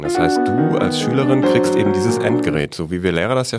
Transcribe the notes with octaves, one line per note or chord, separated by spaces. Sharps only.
F4
D4 F#4
B3
D#3
B3
G#3
D4
F#3 C5
F#3
F#3
A#2
D4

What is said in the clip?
Das heißt, du als Schülerin kriegst eben dieses Endgerät, so wie wir Lehrer das ja